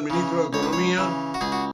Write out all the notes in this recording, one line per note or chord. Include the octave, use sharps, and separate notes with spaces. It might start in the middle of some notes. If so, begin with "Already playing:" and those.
Already playing: E5
C#3 E3
C#2 C#5
B4
C#5
C#3 E3
F#4
C#2 G#4
F#4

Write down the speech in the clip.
ministro de Economía